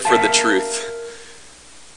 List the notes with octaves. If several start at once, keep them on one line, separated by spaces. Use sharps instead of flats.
A#4 E5 F5 A5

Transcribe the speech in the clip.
for the truth.